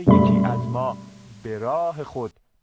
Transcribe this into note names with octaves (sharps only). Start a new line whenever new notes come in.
F#2 B2 G3 A3 B5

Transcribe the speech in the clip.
یکی از ما به راه خود